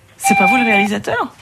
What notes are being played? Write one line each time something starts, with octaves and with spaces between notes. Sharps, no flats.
G5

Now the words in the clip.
C'est pas vous le réalisateur?